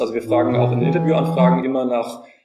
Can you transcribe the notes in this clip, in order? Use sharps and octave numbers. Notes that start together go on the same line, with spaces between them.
A2
B2
E3
F3